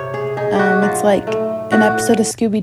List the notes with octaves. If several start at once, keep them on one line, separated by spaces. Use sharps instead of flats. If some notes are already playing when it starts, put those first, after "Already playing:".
Already playing: C3 C#5
G#4
D#4 G#4
F#4 G4
F#3 F4
A3
A2 F#4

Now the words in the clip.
Um, it's like an episode of Scooby